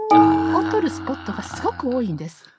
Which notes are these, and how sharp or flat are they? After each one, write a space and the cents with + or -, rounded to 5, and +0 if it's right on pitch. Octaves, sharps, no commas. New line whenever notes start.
E4 -40 A4 +15 G#5 +0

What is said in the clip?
を撮るスポットがすごく多いんです。